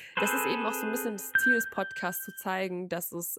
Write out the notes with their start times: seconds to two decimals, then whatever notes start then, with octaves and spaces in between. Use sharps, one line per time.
0.17 C4 G#4 A4 B4 C5
1.35 G6